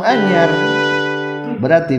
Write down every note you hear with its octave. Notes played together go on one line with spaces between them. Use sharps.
D3 G4 B4